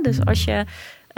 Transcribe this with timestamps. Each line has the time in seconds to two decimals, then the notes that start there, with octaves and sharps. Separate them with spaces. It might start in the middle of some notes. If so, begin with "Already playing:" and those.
0.07 C3
0.18 G2
0.29 E2